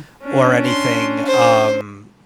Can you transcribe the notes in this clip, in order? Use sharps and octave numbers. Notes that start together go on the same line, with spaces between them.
C#4 D4
C6
C5